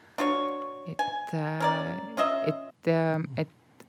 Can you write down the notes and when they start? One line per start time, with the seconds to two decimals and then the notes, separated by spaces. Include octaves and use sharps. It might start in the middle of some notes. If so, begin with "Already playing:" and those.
0.18 D4 F4 F#4 C#5
0.99 G#5
1.60 C#4 A#4 D5
2.17 C#4 F4 D#5 E5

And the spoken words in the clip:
et äh,, et äh,, et